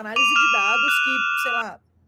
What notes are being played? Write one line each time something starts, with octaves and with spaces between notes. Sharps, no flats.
D6 D#7 F7
D6 F6 E7
F#6